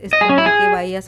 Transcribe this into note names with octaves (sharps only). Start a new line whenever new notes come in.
D#5
G#4
C#4
E4
G#4